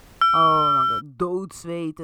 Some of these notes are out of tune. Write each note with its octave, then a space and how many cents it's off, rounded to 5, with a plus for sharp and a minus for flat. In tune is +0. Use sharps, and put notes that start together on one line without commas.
E6 +40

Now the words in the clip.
Oh my god. Doodzweten.